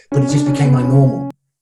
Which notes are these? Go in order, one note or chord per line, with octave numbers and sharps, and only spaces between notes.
C#4
D4
C#4
B3
C#4